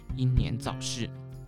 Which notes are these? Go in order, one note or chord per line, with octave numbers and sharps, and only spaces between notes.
C3
C#3
C3